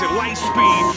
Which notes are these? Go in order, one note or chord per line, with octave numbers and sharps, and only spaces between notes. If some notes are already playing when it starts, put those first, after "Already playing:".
Already playing: C6
A#5
C6
A#5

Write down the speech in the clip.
at light speed.